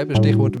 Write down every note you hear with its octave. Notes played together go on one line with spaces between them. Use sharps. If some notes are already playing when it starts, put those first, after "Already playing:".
Already playing: D4 F#4
A2 G3